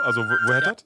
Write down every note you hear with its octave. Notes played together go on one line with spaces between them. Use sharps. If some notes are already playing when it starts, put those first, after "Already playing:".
Already playing: F6
G6
F6
G6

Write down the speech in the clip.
Also, wo, wo hätt ja, das?